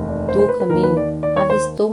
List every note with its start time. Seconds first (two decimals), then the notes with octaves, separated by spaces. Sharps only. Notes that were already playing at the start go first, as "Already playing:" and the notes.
Already playing: F1 D#2 E3
0.09 D5
0.29 C5
0.39 C5
0.49 B4
0.60 B4
0.70 D#2 D#3 A#4
0.83 B4
0.97 D5
1.23 D5
1.37 C#5
1.50 C5